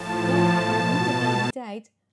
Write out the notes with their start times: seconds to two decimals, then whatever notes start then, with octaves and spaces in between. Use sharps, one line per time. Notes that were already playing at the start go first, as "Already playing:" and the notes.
Already playing: A2 F3 A5
0.56 B2